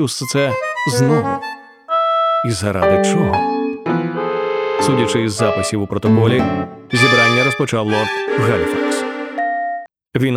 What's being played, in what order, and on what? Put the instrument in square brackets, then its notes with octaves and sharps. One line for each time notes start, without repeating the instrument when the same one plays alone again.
[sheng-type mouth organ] C6
C6
C5
D#5
B5
B3
A#3
C#4
A5
[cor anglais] E5
[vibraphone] G3 A4 [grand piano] G4 D5
[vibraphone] B3 C#4 A4 [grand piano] G#5
[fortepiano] E3 F3 B3
[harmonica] G#4 A4 C5
[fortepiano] G2 A5
[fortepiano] G#4 [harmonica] D5 E5
[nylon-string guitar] A2 A3 F#4
C3 G3 F#4
F#2 D3 C4 E5 G5
[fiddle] G#4 D5 [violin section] D6 A6
[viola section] G4 G#5 A5
[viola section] C4 D4 A#4 [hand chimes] G#4 G#6
[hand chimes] F5 A#6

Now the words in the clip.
усе це знову? І заради чого? Судячи із записів у протоколі, зібрання розпочав лорд Галіфакс. Він